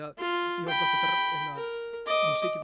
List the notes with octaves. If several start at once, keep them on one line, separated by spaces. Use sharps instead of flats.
F4
G5 B5
A#4
D#5 D6